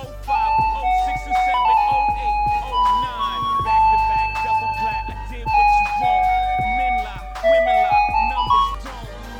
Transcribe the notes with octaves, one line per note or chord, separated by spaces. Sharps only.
G#5
A5
F#5
F#5
B5
A5
G#5
G#5
B5
C#6
A5
A5
G#5
F#5
E5
F#5
G#5
A5
B5
C#6